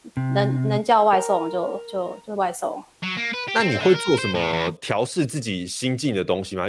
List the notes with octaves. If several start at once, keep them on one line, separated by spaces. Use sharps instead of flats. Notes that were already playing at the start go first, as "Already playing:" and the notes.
C3
A#4
F#3
A#3
B4
G4
C4
D3
A#4
C5
A2
E2